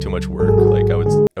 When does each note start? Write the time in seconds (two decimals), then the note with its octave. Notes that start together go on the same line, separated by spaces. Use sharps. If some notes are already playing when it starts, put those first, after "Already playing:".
Already playing: C#2 C#3 F#3 A4
0.40 G#1 G#2 F#3 A4
0.48 G#4
0.58 F#4
0.67 G#4
1.06 D3 G#3 G#4